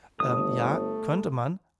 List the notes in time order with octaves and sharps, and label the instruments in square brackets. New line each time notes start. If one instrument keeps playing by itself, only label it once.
[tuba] G1 [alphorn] A3 [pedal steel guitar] D#6